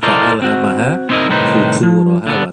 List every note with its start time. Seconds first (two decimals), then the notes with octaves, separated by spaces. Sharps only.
0.03 E4 A4 A#4 C5 D5 D#5
0.42 C4 F#4
1.09 B3 C4 D#4 E4 A#4 D#5
1.29 C2 A2 D#3 D#4 B4 C5
1.83 F3
2.27 D3 B3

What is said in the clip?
fa'alhamaha fujuraha wa